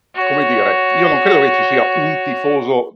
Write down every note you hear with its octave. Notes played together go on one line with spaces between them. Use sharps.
F#4 C#5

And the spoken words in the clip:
come dire, io non credo che ci sia un tifoso